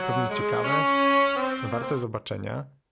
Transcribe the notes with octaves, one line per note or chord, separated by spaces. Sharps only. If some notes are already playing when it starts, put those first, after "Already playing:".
Already playing: F#3
G#3
C#4
C4
A#3
C4